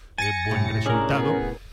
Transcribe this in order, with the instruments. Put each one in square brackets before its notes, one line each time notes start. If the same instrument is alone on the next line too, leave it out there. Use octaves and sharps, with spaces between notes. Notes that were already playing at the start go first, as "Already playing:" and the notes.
[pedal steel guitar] G#5 [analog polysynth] A6 A#6 C#7
[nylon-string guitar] A2 C3
[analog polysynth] C#4 A#4 [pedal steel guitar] D4 G#4
[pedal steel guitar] B3 G#4